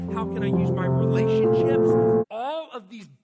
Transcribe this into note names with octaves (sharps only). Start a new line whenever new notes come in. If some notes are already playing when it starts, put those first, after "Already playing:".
Already playing: F2 C4
G3
G3
C3
F2
F2
C3
A3
A3
A3
A#2
F3
A3
A#2
A3